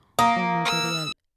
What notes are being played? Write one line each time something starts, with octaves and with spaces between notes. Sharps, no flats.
A#3 F5 A#5 D#6
E6 F6